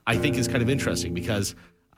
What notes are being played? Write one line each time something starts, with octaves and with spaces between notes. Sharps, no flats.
F2 A#2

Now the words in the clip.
I think is kind of interesting because